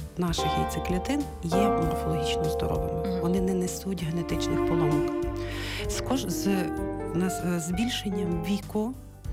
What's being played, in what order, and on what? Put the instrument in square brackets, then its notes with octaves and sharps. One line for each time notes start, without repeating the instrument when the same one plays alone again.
[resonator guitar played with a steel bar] A#3 G4 C5
[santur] A#3 C4
[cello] D4 F4
[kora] G#3
A#2
D#3
G4
G3
A4
F5
F#5
G#3
C4